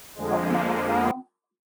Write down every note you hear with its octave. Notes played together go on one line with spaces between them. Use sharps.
F2 D3 F3 G#3
A#3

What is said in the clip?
sind auch immer noch da.